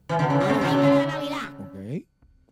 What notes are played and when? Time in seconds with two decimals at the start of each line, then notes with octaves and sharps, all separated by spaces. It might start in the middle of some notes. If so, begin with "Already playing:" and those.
0.09 E3
0.19 D3
0.30 C#3
0.40 D3
0.50 B2
0.61 D3
0.71 C#3